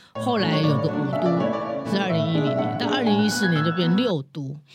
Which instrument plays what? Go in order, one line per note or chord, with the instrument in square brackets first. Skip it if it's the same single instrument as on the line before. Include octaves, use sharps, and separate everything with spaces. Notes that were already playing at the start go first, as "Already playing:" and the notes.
[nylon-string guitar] A2 [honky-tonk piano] C#5
[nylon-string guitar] F#3 A3 D4
[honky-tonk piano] C#5
[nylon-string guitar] A2 [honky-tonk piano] D5
[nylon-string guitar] F#3 A3 D4
[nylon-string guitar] C#3 [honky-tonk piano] E5
[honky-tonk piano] D5
[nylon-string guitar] E3 A3 E4 [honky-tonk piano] C#5
[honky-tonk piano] D5
[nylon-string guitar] C#3
E3 A3 E4
[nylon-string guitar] A2 [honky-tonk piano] E5
[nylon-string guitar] G#3 D4 G#4
[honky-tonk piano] E5
[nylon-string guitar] A2 [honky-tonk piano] F#5
[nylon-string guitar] G#3 D4 G#4
[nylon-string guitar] A2 [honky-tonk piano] G#5
[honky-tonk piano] F#6
[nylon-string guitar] F#3 B3 [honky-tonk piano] F#6
[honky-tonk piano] G#6
[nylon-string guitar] A2 [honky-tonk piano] E6
[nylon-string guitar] F#3 B3